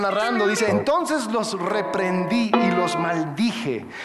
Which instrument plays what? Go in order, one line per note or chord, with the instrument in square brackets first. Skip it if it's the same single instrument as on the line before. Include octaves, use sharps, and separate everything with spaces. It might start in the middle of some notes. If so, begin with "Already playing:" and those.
[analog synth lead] E5
G4
F#4
A#4
G#2
[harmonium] F3 E4 C#5
[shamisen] A#3 B4 [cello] F4 [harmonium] A4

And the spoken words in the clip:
narrando, dice, entonces los reprendí y los maldije.